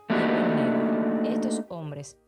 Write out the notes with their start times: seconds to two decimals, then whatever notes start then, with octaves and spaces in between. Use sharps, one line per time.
0.10 A3 A#3 D4 D#4 F#4 G4